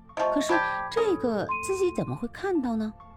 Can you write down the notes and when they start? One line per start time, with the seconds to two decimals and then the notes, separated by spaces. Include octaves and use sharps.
0.17 C3 F3 D#5 E5 C#6
0.49 C4 D4 G4 B5 G#6
0.97 C#4 A4
1.49 C6 D#7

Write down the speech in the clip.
可是这个自己怎么会看到呢？